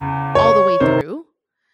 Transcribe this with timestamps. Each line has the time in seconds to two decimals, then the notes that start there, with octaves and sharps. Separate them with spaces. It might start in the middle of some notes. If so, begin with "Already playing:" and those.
Already playing: E2 C#3
0.35 C#5
0.80 C3 D#3 C5